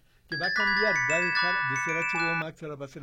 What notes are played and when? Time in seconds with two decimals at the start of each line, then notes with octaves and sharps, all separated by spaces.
0.32 G#6
0.44 A6
0.56 B5 D6 F#6 B6
0.67 G#6
0.77 A6
0.87 B6
0.96 C#7
1.10 E7
1.22 G#6
1.35 B5 D6 F#6 A6
1.76 C#7
1.89 D7
2.02 E7
2.15 G#5 D6 F#6 E7